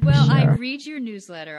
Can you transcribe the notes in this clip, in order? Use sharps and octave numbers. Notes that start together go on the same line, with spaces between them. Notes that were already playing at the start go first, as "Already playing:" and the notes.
D#3
C#3
A3